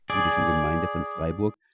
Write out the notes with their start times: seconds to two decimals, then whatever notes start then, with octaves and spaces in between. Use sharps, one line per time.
0.10 G#4 D5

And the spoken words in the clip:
jüdischen Gemeinde von Freiburg,